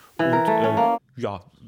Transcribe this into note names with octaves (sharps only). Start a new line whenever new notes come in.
E3
A#4
A3
C#4
A#3